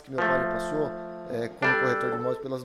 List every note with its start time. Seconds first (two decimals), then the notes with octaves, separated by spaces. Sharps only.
0.18 F3 A3
1.62 G3 D4 A4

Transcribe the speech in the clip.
que meu pai já passou é, como corretor de imóveis, pelas